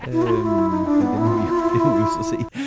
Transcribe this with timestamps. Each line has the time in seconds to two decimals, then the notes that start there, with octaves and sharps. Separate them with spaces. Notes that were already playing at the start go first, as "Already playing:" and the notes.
0.12 E4
0.22 F#4
0.27 F4
0.45 E4
0.70 D#4
0.85 D4
1.01 B3
1.17 E4
1.27 F4
1.38 E4
1.49 F4
1.59 E4
1.69 F4
1.80 E4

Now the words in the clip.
øhm, men det må, vi jo, det må vi jo så se.